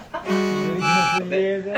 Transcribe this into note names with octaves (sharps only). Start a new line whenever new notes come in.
G3 G#3 F#4
G5 G#5 D6 E6 F#6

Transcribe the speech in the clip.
di origine pugliese.